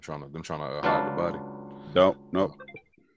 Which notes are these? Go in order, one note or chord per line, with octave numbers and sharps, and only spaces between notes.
C#2 F#3 D4 B4 F5 A5